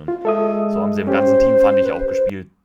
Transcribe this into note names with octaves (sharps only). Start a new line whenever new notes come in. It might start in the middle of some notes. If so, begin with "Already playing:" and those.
F4
G#3 A4 E5 D#6
C#4 G4 C5
B4
C5